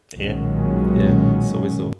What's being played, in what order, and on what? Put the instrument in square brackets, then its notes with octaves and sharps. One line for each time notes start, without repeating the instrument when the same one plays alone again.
[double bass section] B1 A#2 D#3 F#3 G#3 C#4